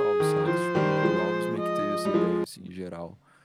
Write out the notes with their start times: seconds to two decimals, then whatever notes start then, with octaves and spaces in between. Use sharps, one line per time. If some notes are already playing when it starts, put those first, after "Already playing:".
Already playing: G#4
0.20 D#3
0.47 F3 C5
0.75 D#3 G3
1.03 F3 G#3
1.59 D#5
2.05 G3
2.14 F3 G#3